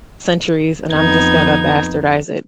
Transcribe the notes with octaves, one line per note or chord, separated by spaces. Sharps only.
F2 B3 D#4 G#6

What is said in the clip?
centuries and I'm just going to bastardize it.